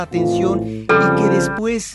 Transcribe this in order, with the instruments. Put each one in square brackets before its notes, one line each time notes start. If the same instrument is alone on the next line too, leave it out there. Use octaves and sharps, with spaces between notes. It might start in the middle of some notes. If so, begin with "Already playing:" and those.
[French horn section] F2 E3 F4 [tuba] A2
[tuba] C#3 [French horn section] F3 C4 [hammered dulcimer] G3 [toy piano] A4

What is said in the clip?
atención y que después